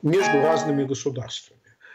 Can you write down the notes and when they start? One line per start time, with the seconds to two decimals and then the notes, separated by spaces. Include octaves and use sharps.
0.19 A#3 G#4 C#5 D#5 G5 G#5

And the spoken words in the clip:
между разными государствами.